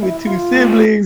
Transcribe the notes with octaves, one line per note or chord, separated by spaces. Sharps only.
E4
F4
A2 C3